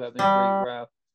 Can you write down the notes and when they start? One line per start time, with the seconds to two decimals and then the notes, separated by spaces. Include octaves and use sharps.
0.19 G3